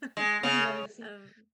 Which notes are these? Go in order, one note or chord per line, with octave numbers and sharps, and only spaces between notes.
G#3
C#3